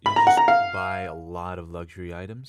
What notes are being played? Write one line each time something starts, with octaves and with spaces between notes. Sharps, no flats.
B5
A#5
F#5
A#5
F5